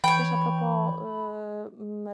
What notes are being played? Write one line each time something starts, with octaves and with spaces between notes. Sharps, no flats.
E3 C#5 G5 B5